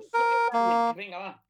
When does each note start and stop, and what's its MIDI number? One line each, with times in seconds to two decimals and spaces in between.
0.14 0.48 70
0.53 0.91 58